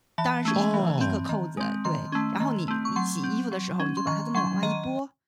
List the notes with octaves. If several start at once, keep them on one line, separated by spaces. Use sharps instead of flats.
E3 A5
A3 C#4
E3
C4
D#3
G#3 C4
D#3 C6
A3 C#4
D#3
A3 C4
C#6
F#3 C6
C4
F#3
C#4
C6
D#3 C#6
F#3 C#4 C6
D#3 D#5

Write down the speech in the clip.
当然是一颗、哦一颗扣子，对。然后你你洗衣服的时候，你就把它这么往外一拨，